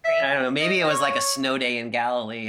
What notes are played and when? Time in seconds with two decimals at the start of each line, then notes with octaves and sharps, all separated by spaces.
0.04 E5
0.61 D#5
0.79 D#5
0.89 C#5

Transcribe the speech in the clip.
Great. I don't know. Maybe it was like a snow day in Galilee.